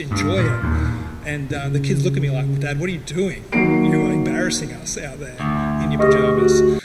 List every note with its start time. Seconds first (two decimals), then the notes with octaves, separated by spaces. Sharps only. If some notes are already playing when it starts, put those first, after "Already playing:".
0.11 G2
0.38 A#2
0.62 D#2
1.50 C#3
3.52 D#3 F#3 A#3 C7 D7
5.40 D2
5.99 G4 G#4 B4 D#5
6.36 F#4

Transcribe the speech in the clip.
enjoy it. And uh, the kids look at me like, well, "Dad, what are you doing? You are embarrassing us out there in your pajamas."